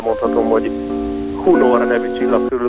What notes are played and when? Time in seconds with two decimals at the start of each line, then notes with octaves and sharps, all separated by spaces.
0.08 C5
0.25 A#3 D4 G4
0.89 A#3 D4 G4
1.55 A#3 C#4 F#4 B4
2.20 A#3 C#4 F#4